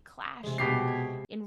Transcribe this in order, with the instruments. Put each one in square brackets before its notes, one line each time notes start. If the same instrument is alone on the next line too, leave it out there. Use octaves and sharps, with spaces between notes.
[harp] C3 G#3
[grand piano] B2 G4 C7
[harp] G#6